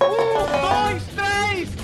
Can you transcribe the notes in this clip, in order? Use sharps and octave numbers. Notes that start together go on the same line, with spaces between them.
C#5
C#5
D4
D4
C#4
B3